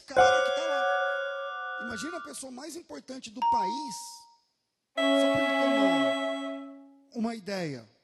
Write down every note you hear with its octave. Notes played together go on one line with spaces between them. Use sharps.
C5 C#5 F#5 D6 F6 F#6
A#5
C#4 E5